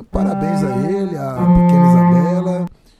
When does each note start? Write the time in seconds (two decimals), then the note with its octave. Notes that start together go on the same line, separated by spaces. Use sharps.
0.14 G3
1.36 F3